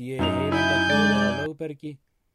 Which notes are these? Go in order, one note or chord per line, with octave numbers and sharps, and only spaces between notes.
F#2 D#4 F7
E4 G#5 G6
G#3 D5